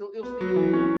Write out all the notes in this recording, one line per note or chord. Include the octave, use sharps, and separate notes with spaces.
B3
F#3
E3
C#4